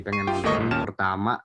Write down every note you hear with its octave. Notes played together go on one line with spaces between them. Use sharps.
C#6 C7 D#7
F4 G4 G5
G1 D#2 A3 A#3 D#5 C#6
B1 G#2
D#2 A#2 C#4 A5 F6 E7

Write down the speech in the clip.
pengen nonton pertama.